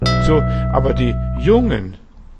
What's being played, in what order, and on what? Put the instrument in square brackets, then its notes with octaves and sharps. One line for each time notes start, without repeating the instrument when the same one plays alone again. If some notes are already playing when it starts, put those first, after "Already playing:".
[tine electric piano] B1 E5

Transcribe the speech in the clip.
So, aber die Jungen,